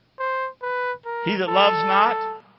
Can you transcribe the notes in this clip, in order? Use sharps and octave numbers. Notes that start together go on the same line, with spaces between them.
C5
B4
A#4
A4